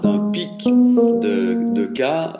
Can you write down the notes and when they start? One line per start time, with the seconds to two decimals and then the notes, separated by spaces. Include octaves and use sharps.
0.04 G#3
0.66 B3
0.97 A#3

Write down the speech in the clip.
d'un pic de, de cas